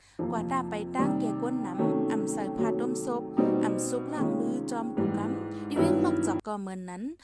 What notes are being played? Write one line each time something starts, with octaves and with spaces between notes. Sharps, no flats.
F2 C3 F3 A#3
C3 D#3 G3
C3 D#3 F#3 A3 C#4
C3 D#3 F#3 A3
B2 G3 C4 D#4
C3 D#3 G#3 C#4 F4
G#2 E3 G3
G2 D#3 F#3 B3 E4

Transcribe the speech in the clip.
กว่าตาไปตั้งแก่ก้นน้ำอ่ำใส่ผ้าต้มศพอ่ำสุกล่างมือจอมกูกำดิเว้งนอกจากก็เหมือนนั้น